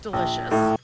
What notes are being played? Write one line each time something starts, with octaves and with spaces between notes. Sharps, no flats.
A#1
A2